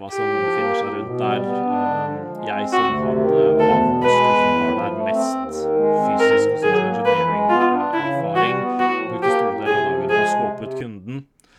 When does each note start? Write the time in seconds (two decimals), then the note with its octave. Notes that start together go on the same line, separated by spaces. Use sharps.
0.12 A2 G4
0.34 F3
0.55 A#3
0.77 A2
0.99 B2
1.20 G3
1.42 B3
1.64 D4
1.86 D3
2.07 F3
2.29 G#3
2.51 C4
2.72 D2 F#4
2.94 C3
3.16 D#3
3.37 D2
3.59 E2 A4
3.81 B2
4.02 G#3 B4
4.24 E2
4.46 A2
4.67 F3
4.90 A3
5.11 C4
5.33 D#2
5.54 D#3
5.75 G#3
5.97 C4
6.19 G#2 A#4
6.41 D#3
6.62 F#3 G#4
6.84 A#3
7.06 E3 B4
7.27 G#3
7.49 B3 F4
7.71 D4
7.93 C#3 E4
8.14 E3
8.36 G3 F#4
8.58 B3
8.79 A2 F#4
9.01 F3
9.22 A#3 G4
9.45 A2
9.66 C3 G#4
9.88 F3
10.09 G#3 G#4
10.31 C3
10.53 C3